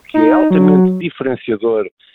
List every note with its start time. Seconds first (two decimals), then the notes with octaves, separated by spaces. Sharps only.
0.14 D#4
0.51 F#3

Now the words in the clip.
que é altamente diferenciador